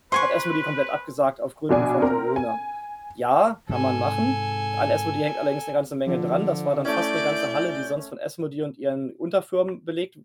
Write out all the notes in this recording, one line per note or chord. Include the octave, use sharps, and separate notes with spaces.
B4 C5 G#5 C6 C#6
A#1 B2 D4 G#5
C4 A#4
G#5
G#2 C3 A4 G#5
D3 F3
A3 C#4 E4 D5 G6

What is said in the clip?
hat Asmodee komplett abgesagt auf Gründen von Corona. Ja, kann man machen. An Asmodee hängt allerdings 'ne ganze Menge dran. Das war dann fast 'ne ganze Halle, die sonst von Asmodee und ihren Unterfirmen belegt